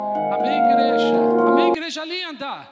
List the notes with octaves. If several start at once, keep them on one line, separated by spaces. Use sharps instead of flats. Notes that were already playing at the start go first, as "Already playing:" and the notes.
Already playing: C3 G#3
D#3 F#5
A#3 F#5
F5
D#3 C#5
A#4
A#3
G#4
C3 F#4
F4
F#3 A#3
C#4